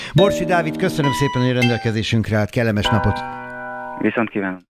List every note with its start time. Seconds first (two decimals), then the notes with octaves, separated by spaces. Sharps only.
0.18 D#2 D5
1.03 B5
1.62 G5 C7 E7 G7
2.85 B2 B4 G5 A#5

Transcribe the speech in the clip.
Borsi Dávid, köszönöm szépen, hogy rendelkezésünkre állt. Kellemes napot! Viszont kívánom!